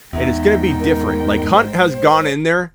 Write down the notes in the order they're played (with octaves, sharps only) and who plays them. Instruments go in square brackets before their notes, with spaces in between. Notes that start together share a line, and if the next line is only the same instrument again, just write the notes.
[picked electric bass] E2 [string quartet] G#2 G5 [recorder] D#4 [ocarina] E5
[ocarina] A#4
C5